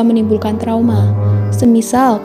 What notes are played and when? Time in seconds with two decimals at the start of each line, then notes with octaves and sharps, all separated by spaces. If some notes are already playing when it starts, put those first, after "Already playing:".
0.15 F#2
0.81 G#2
1.14 G#2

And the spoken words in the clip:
menimbulkan trauma, semisal